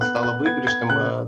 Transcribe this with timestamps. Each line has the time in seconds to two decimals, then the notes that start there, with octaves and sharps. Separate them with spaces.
0.01 B3 F#6
0.23 F#6
0.45 B3 G#6
0.67 G#6
0.89 C#3 F#6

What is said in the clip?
стало выигрышным.